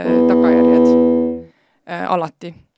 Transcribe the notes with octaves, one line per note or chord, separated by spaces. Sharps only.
E2